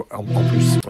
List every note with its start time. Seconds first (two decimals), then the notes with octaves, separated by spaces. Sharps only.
0.23 B2 E3 E4 F4